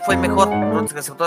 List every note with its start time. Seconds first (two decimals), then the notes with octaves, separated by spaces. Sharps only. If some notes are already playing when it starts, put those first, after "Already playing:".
Already playing: F5
0.09 F2
0.23 G#3
0.38 G#3
0.46 G#5
0.51 G#2 F#5
0.62 D5
0.66 A3 A4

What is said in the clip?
fue el mejor receptor